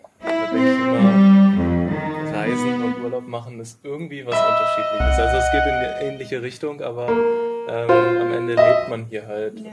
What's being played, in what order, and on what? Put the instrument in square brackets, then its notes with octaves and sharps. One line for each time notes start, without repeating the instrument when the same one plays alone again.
[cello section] E4
C4
G3
F2
D#3
B3
[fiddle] D#5 [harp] E5 B5
[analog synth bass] C2 [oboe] F#5
[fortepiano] A#3
F4 C5
D#5 E5